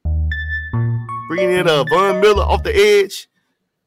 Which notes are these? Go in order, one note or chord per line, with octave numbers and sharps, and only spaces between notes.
D#2
A6
A#2
C#6
D5
D#3
A6
D#5
D2